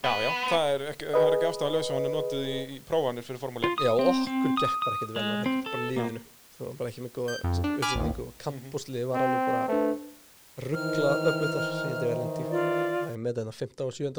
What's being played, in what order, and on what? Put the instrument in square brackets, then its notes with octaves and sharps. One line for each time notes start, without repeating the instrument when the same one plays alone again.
[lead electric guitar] B3 B4
[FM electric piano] G#4 B4 D#5
[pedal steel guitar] F4
D#6
C4
C4
D#6
D#6
G#3
C4
A4
A#3
[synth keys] G6
F2
D4
G#5 B5 D6 F6
A1 D#2
[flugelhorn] C4
[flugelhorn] A3 [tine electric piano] D4 B4 C5
[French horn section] D#3 E3 C5 [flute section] F6
[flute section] F4 D5